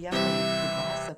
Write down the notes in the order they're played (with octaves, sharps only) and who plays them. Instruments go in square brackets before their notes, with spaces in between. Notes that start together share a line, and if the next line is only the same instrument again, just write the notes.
[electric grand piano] C3 E3 G3 C4 [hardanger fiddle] E5